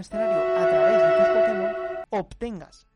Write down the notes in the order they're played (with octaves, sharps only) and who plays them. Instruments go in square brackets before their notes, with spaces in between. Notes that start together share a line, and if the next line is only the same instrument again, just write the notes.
[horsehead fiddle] F#4 E5